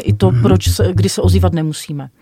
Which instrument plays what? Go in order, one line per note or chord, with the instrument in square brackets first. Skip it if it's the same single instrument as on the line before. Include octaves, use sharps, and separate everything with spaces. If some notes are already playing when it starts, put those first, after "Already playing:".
[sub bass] G#2
A2
B2
A#2
G2
F2
G2
G#2
F#2
F2
F#2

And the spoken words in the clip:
i to, mm-hmm. proč se, kdy se ozývat nemusíme.